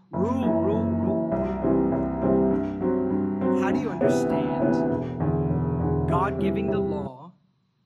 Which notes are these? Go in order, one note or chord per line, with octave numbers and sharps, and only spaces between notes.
F#1
F#2 E3
F#1
F#2 E3
C2
C3 E3 G3 C4
C2
C3 E3 G3 C4
G2
F#3 C4
G2
F#3 C4
D2
C3 E3 B3
D2
C3 E3 B3
E1
E2 D3
E1
E2 D3
C3
E3 G3
C3